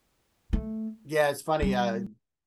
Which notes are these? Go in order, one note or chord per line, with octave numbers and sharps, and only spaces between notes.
A3
G3